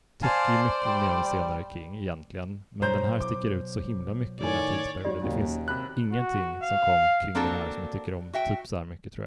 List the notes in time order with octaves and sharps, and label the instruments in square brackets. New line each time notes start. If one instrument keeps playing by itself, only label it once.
[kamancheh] C5 D5 [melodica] F5 G#5 A5
[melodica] G3
[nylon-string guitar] B2 F#3 C5 [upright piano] C#5 A#5 G6
[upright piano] D6
[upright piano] A2 D#3 G#5 [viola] C#5 D5
[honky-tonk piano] G#1 F#3 C#5 [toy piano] F4 G4 D5
[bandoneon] D#2 [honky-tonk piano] A#2 C#3 F#3
[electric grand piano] C3 B5 F#6
[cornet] F#4
F5
[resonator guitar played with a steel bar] A#3 C4 D4 F#4 A4
F#4 E5 G5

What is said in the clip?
tycker ju mycket mer om senare King egentligen, men den här sticker ut så himla mycket i den här tidsperioden. Det finns ingenting som kom kring den här som jag tycker om typ så här mycket tror